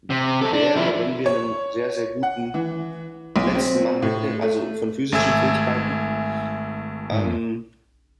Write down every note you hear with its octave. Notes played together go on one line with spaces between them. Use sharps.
C3
F#3 A4
D4
F3 E4
C#5
F#5
E3
B1
C4
A2
A3
G#1 A3 E5 G#5 E6 G#6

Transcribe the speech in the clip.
wäre, wenn wir einen sehr, sehr guten letzten Mann hätten, also von physischen Fähigkeiten. Mhm. Ähm,